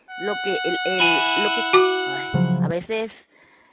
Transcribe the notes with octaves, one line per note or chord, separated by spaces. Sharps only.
F#5
E4 G#5
F#4 D6
C#3 F3 F#3